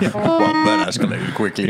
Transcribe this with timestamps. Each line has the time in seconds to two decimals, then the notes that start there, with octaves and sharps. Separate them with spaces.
0.14 G#3
0.27 E4
0.39 D#4
0.53 D#4